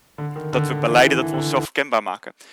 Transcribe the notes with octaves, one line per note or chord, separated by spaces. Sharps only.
D3
D#3
D3
D3
E3
E3
D3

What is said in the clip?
Dat we beleiden dat we onszelf kenbaar maken